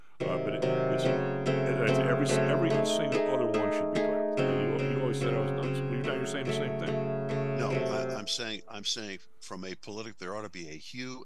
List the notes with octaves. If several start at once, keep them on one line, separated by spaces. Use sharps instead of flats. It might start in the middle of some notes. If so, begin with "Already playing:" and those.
C3 D#3 F#3
C3 D#3 F#3
C#3 F#3 A3 C4
C#3 F#3 A3 C4
C#3 F#3 A3 C4
C#3 F#3 A3 C4
A3 D#4 G#4
A3 D#4 G#4
A3 D#4 G#4
A3 D#4 G#4
C#3 F#3 C4
C#3 F#3 C4
C#3 F#3 C4
C#3 F#3 C4
C#3 F#3 A3
C#3 F#3 A3
C#3 F#3 A3
C#3 F#3 A3
C3 F#3 A3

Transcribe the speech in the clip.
Uh, but it, it's every every single other one should be dropped. And you you always said I was nuts. Well, you're now you're saying the same thing. No, I, I'm saying I'm saying from a political, there ought to be a hue